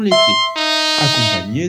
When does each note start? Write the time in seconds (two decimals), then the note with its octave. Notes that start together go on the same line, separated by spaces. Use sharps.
0.12 E5 C6
0.57 D#4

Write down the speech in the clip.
l'été, accompagnée